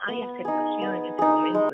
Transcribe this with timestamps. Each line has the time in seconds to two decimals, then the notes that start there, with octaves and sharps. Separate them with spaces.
0.08 B3
0.45 D#4 G#4
0.82 B3
1.19 D#4 G#4
1.55 G#3